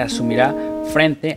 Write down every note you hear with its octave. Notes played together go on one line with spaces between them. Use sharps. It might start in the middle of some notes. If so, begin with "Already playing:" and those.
Already playing: C#4
A#3
D#4
G#4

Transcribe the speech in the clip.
asumirá frente